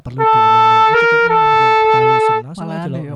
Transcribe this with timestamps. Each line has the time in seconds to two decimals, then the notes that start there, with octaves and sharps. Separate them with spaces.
0.20 A4
0.94 A#4
1.30 A4